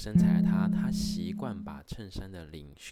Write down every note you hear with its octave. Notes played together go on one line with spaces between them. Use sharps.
F3 G#3